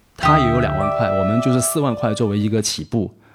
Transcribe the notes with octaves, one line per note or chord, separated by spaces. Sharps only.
D2 D3 G4 E5 D#6
D5 D6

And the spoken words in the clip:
他也有两万块，我们就是四万块作为一个起步。